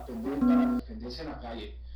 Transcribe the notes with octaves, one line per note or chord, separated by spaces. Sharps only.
C#4
B3
B3